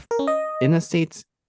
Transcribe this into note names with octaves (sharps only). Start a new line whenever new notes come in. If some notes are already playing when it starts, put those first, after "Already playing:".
A#4
C#4
D#5